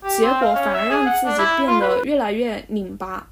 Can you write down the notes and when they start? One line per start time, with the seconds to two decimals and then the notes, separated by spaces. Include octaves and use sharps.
0.04 G4
0.23 C4
0.42 F5
0.55 C#4
0.74 E5
0.90 G#4
1.06 F#5
1.26 D4
1.39 E4
1.68 F4
1.81 B4